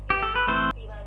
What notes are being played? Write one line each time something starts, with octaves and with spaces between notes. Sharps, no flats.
G4
A4
B4
E3 A3 C4 A4 C5